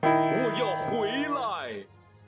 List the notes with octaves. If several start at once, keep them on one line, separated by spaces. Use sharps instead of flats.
D#3 E4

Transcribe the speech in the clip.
我要回来，